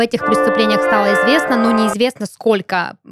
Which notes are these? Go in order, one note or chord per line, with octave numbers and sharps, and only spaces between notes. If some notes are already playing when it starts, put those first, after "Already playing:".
F2 D3 F3 D4
F4
G4
D4 F4
C3 F3 G#3 D#4 G4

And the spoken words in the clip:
этих преступлениях стало известно, но неизвестно, сколько